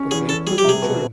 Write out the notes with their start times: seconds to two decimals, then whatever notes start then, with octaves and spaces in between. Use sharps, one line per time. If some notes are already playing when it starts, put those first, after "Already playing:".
Already playing: C#4
0.11 E2 G#4
0.29 E2 A4
0.47 G3 G#4
0.58 G4
0.64 C3 G#4
0.82 B2